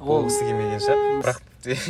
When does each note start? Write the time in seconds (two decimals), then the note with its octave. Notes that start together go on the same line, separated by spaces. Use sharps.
0.20 G#4
0.81 G#4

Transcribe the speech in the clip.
ол- болғысы келмеген шығар бірақ